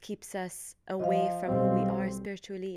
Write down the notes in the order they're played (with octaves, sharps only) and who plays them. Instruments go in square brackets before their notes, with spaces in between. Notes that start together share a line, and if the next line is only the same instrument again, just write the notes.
[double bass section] F3 [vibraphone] D#5 F5
[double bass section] B1 G3 C4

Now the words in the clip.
keeps us away from who we are spiritually.